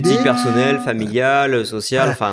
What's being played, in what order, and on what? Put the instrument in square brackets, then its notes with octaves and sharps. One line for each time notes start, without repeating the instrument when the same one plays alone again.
[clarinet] B3